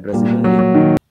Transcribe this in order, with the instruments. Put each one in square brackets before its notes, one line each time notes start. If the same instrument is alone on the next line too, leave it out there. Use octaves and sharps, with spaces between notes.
[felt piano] A#2 G3 A#3
[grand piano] F#3
F#3
D#3